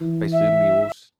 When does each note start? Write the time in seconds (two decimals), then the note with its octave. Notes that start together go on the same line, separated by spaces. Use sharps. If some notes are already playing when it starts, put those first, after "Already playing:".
Already playing: E3
0.32 E5